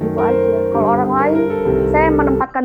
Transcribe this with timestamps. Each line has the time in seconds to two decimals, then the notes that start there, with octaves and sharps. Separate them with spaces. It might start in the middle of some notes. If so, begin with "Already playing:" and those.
Already playing: F#2 D#3 A3
0.18 A#4
0.27 C5
0.73 G2 D3 G3
1.19 A#4
1.35 A#4
1.50 A4
1.65 C2 C3 D#3
2.12 A4